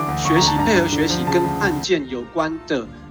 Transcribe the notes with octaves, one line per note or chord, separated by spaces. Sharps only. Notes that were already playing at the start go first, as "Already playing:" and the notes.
Already playing: D3 E3 D6
D2
D2 C#6
A#5
D2
A5
G2 A#5
G2
D3
F3
C#3 A5
D2
C#3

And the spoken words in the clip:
学习配合学习跟案件有关的。